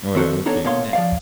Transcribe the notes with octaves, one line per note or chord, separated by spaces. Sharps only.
D#3 C4 F#4 A4 C5
B3 D4 D#4 A4 C#5
B2 A#3 C#5 F5 C6
F3 D5 F5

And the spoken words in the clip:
Ωραία, οκ. Ναι.